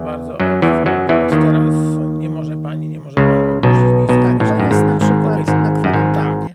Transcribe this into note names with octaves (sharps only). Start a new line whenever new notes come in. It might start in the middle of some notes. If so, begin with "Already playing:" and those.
Already playing: E2 E3
F#2 F#3
E2 E3
F#2 F#3
E2 E3
D#2 D#3
C#2 C#3
B1 B2
B1 B2
A1 A2
F#2
G#1 G#2
G#1 G#2
G#1 G#2
F#2
G#1 G#2